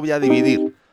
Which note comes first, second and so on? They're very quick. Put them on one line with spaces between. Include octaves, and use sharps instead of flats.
G4 C4 D#4